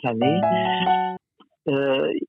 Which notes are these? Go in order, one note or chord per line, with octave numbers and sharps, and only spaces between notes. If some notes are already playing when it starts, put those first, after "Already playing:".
A2 D5 F#5
E5 G#5
F#3
F#5 A5
F#3
F#5 A5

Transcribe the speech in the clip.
années. Euh,